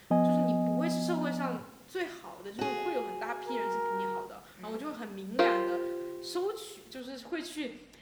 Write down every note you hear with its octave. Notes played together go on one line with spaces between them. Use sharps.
F3 B3 D#5 G#5
F#4 G#4
A#4
F4 G4 A#4 C5 F5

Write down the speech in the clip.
就是你不会是社会上最好的，这种会有很大批人是比你好的，然后我就会很敏感的收取，就是会去